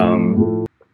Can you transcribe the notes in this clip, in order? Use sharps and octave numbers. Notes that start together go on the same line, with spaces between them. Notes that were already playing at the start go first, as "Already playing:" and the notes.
Already playing: A2 F3 A3
A2 F3 A3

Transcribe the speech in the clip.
Um,